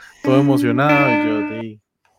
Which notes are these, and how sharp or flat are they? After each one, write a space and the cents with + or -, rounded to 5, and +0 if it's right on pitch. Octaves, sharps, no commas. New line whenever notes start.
D4 -40
D4 +40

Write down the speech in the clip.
todo emocionado, y yo de